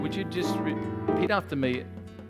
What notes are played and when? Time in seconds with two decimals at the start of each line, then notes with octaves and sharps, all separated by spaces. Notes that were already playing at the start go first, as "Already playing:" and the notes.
Already playing: A2 G3 D#4 G4
0.41 A2 G3 D#4 G4
1.08 A2 E3 A3 D#4 G4